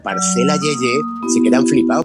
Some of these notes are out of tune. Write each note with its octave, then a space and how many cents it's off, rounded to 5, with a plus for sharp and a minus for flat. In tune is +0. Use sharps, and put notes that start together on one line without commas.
F#3 +0 D5 -40 E6 +40
A#3 +0 D#6 +0
B3 +5 E4 +0 G4 -35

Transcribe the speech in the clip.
parcela yeye, se quedan flipados,